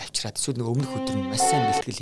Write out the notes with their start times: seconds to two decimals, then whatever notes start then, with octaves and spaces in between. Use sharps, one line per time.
0.77 C4
1.40 C#3 F#4 A4 F#5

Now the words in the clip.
авчираад эсвэл нөгөө өмнөх өдөр нь маш сайн бэлтгэл